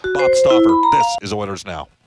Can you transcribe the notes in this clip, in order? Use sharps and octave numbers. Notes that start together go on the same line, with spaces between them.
F#4
C5
C5
E4
B5
A#5
F5